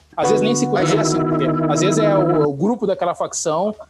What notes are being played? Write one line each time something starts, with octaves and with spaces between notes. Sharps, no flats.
D3 B3 F#4
D#3 E4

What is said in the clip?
Às vezes nem se conhecem, porque às vezes é o, é o grupo daquela facção,